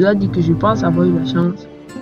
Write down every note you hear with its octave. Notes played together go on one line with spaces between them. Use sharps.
G#1 A#2
C3